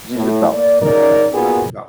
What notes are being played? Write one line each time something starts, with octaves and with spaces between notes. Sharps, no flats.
A2
A#3 D5
F#2 C#3 C#4 D#4 A#4 D5
A#3 B3 F4 F#4 G#4 A#4